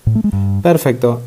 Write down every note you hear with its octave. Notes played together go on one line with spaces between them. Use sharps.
A2
A3
G#3
G2